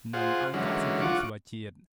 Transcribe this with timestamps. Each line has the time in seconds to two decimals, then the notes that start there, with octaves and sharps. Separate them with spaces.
0.13 F4 G#4 C5 F#5
0.54 D3 E3 F#3 G#3 C#4
1.02 F4 F#5 C#6 D6